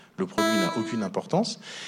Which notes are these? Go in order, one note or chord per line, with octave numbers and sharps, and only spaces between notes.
E4